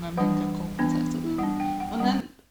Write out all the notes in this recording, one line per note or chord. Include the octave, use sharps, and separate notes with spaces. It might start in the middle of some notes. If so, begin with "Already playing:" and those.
E3 G3 D4 F#5
E3 B3 D4
G3 D4 F#5
G5
F#5
G3 C#4 F#5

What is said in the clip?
meinem Hinterkopf und sagt so, uh. und dann,